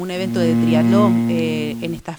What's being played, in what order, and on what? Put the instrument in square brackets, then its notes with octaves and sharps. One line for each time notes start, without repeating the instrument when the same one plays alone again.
[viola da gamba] A#2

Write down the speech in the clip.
un evento de triatlón eh, en estas